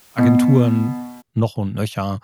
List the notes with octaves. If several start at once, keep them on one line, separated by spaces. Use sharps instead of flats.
B2